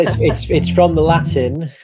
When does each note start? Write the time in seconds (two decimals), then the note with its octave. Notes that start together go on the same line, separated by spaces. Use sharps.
0.08 D#2 A2 D#3
0.26 B1
0.51 F2 C3 F3
0.92 F#1 C#2 F#2
1.05 D1 D2 E3 B3
1.25 F#2 E3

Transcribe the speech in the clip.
it's it's it's from the Latin